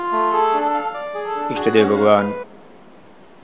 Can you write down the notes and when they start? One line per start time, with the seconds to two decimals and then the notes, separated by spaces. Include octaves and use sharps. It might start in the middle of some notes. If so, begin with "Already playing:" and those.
Already playing: F4
0.12 A3
0.33 G#4 A4
0.54 D4
0.74 F5
0.94 D5
1.14 G#4
1.26 A4
1.36 D4
1.55 F#4 G#4
1.77 C#4
1.97 F5
2.17 B4